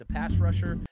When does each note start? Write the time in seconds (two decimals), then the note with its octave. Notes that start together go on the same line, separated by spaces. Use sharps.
0.10 A3
0.30 F#2
0.50 G2
0.65 F1